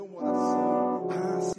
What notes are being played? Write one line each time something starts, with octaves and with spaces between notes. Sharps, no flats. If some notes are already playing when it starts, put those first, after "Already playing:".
G#2 F#3 B3 D4
C#3 F3 G#3 D4 F#4